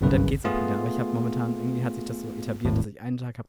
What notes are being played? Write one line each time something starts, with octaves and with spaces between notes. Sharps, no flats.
G1 C2 F#2 C#3 B4
A3 B3 F4 G#4
G#1 D#2 A2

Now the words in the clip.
Und dann geht's auch wieder. Aber ich habe momentan, irgendwie hat sich das so etabliert, dass ich einen Tag habe,